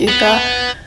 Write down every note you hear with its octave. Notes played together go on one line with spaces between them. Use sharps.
B3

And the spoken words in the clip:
Ich höre